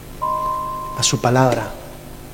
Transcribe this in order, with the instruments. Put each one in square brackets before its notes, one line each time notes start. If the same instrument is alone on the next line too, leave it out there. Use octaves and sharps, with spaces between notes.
[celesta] D#5 B5 C6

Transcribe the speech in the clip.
a su palabra